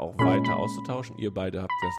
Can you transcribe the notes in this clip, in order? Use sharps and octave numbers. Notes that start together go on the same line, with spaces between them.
A#2 G#3 C#4 B5
B5
B5
A#5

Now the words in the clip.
auch weiter auszutauschen. Ihr beide habt das